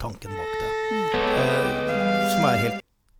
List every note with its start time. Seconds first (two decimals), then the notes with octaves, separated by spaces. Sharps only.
0.27 A4 A#6
1.14 G#3 B3 B4 C#5 D#5 G5 D6
1.89 G3 F5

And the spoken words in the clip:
tanken bak det. Mm. Eh, som er helt